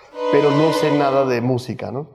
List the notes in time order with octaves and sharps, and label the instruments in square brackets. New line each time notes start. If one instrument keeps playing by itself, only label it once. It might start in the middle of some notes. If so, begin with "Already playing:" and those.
[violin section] D4 D#4 B4 B5 C6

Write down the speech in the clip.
Pero no sé nada de música, ¿no?